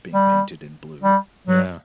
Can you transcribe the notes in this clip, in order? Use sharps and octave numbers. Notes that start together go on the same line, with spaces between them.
G3
G3
F#3